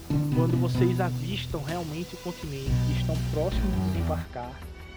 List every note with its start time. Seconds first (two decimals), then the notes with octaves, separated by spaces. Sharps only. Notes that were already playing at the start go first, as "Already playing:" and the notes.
0.10 D3 D4
0.32 B2 B3
0.49 D4
0.53 B2 B3
0.74 B2 B3
2.66 B1 B2
3.52 A1 A2
3.73 F#2
3.95 E2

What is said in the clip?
Quando vocês avistam realmente o continente e estão próximos de desembarcar,